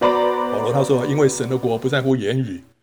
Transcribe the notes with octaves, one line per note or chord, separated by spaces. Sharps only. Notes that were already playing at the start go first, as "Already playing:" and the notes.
B3 F#4 C5 D5 A#5 B5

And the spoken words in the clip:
保罗他说，因为神的国不在乎言语，